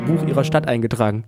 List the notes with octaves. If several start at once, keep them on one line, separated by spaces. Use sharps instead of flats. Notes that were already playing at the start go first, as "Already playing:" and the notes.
Already playing: C2 A#2 F#3
D#3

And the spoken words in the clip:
Buch ihrer Stadt eingetragen.